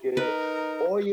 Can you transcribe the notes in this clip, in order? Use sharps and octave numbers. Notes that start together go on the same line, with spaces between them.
D#4 A#4 B4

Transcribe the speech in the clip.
que hoy